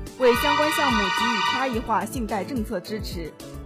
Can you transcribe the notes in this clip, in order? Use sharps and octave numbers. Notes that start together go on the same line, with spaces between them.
A#5 B5 D6 D#6 F#6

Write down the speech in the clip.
为相关项目给予差异化信贷政策支持，